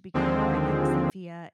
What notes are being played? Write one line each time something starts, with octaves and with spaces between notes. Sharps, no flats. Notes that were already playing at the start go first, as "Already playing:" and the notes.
D#2 D3 F3 G#3 C4